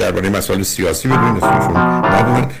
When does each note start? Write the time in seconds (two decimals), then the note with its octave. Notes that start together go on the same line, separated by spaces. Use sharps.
1.11 D3 F3 G#3
1.42 A2 C3 D#3 G3
1.75 B2 F3
2.03 A2 D#3 E3 G3 F4 A#5